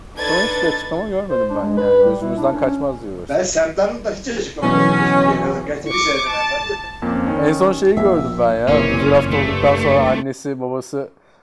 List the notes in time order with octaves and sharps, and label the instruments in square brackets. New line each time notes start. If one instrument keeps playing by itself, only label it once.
[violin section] D4 D#4 A4 B4 G#6 A6
[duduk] C5
D4
G#3
B4
G3
E4
D4
C#4
[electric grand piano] B2 E3 F#3 [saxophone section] C#4
[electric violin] C#6 D6
A5
[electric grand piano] F2 A#3 C#4
D#3 C#4
[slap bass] A#1 A#3 [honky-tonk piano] E5
[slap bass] F#1 F2 [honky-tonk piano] A#2 E3 A#3 [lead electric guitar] C#4
[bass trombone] G2 [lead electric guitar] A3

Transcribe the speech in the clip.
sana hiçbir açıklama görmedim ben yani gözümüzden kaçmaz diyor. ben Sam Darnold'dan hiç açıklama görmedim şimdiye kadar. Gerçi bir senedir efendim. En son şeyi gördüm ben ya. Bu draft olduktan sonra annesi babası